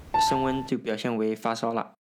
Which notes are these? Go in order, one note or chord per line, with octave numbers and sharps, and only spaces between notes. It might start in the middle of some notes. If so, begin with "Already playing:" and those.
A5